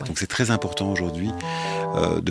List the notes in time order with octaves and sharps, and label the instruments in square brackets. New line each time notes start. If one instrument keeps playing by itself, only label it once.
[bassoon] D3
[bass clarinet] F2
E3
[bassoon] G2